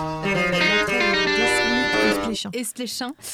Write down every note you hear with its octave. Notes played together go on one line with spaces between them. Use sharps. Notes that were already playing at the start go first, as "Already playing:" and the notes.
Already playing: D#3
G3
F3
F3
D#4
G#3
G3
F4
D#4
D4
A#2
G#2
G2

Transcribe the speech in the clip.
euh, la trêve d'Espléchin, oui, Espléchin.